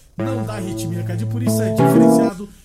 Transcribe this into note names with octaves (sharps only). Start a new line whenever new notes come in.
A2
A3
C3 E3 C#4
A#3 E4